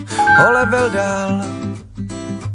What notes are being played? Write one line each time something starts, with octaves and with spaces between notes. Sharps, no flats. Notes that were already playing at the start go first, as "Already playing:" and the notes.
G#5
G6
F6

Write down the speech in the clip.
o level dál.